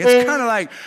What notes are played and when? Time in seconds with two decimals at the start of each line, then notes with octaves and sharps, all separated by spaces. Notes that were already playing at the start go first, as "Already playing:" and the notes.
0.05 B3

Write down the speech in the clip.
It's kind of like